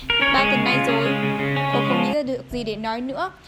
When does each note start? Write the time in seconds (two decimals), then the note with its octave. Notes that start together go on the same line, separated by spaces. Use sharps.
0.10 A#4
0.21 C#4 C#5
0.38 G#3
0.44 G#4
0.55 C#3
0.66 F4
0.72 C#3
0.89 C#4 G#4
1.06 G#3
1.23 C#3
1.39 C#3
1.56 C#4
1.73 G#3
1.89 F3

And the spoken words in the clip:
Ba tuần nay rồi. Cô không nghĩ ra được gì để nói nữa.